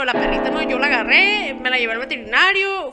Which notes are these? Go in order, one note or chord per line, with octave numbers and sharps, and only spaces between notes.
A#3 C4 D4 E4 G#4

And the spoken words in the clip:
de la perrita, ¿no? Yo la agarré, me la llevé al veterinario,